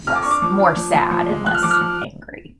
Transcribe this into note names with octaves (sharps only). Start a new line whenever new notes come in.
F2 F6
D6
D4 C#6
D6
F3
D4
F3
F3
F3
G#3
F3 F#6
F6
F3 D6
F6
F3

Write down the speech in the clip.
less more sad and less angry.